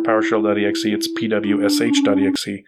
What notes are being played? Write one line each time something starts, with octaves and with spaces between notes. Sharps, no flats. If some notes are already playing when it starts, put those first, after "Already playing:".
Already playing: E4
D4
C#4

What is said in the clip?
PowerShell.exe, it's pwsh.exe.